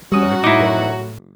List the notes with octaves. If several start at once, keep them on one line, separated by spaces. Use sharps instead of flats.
F#3 G3 C#4 F#4 D#6
A2 D#4 E4 D6